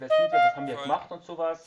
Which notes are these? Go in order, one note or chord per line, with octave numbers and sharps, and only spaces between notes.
D#5
F5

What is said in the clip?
Wer sind wir, was haben wir voll, gemacht und sowas.